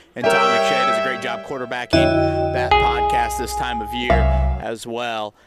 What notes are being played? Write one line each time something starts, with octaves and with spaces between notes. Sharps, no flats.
G3 A#4 C#5 E5 G5
F2 D3 E4 F#4 C#5 D#5 G5
B1 G#4 G#5
C2 F#3 E5 F5